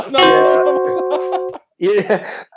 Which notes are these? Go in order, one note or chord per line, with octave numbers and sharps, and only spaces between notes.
F#4 C5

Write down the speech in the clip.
yeah, yeah.